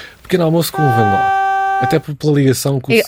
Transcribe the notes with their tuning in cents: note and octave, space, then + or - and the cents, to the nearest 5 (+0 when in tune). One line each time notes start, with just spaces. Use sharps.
G4 -15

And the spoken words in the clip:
Pequeno almoço com o Van Gogh. Até pela ligação com o E, seu...